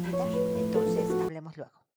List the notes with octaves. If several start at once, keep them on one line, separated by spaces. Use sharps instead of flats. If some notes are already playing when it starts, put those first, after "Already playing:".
Already playing: F3
C#5
A2
B4
A2 B4
A4
F3
A4
F#4